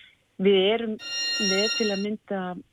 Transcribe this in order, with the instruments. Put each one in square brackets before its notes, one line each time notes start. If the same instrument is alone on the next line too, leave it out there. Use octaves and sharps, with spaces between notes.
[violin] F6 A#6